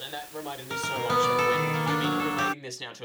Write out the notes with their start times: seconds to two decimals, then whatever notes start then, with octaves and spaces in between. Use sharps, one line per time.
0.71 A#4
0.83 A#4
0.96 B2
1.10 B3
1.23 D5
1.38 A4
1.54 D#3
1.74 A#3
1.87 D4
2.04 F#3
2.20 A4
2.38 G4